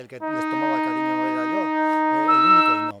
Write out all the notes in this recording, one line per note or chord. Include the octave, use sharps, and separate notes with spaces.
D#4
E6